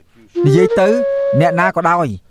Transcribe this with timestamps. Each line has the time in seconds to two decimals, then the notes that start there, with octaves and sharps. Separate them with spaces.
0.35 F4
0.47 G4
0.57 A4
0.70 A#4
0.79 C#5
1.61 E5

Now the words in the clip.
និយាយទៅអ្នកណាក៏ដោយ